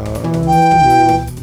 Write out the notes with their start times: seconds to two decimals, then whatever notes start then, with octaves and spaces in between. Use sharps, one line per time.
0.24 E3
0.47 G5